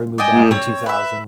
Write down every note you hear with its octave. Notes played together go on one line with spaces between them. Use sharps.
D5 D#5 G5 G#5
C4 C#5
B4 E5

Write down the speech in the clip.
We moved back in 2000.